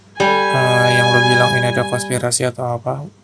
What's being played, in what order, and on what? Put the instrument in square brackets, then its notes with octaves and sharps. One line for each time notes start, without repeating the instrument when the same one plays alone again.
[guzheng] G3 [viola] G#5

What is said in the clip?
uh, yang lo bilang ini ada konspirasi atau apa